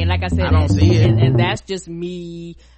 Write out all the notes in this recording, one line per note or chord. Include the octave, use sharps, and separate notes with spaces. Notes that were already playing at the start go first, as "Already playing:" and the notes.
Already playing: F2
E2
F2
G2
G2
A2
A#2
A2
C3
A#2